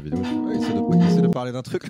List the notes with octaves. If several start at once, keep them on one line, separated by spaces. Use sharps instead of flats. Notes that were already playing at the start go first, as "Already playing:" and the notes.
B3
D#4
A#3
A#3
F3
G#3